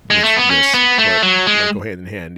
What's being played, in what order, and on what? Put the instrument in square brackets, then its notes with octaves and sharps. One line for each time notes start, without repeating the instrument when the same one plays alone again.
[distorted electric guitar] G#3
A3
B3
C#4
B3
A3
F#3
G#3